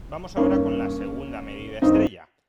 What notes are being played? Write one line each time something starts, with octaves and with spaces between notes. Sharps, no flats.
G2 D#3 A#3 C#4
G2 D#3 C4 D#4